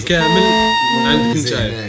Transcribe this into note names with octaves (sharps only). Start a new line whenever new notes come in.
A3 A#5
A#3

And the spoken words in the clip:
كامل عندك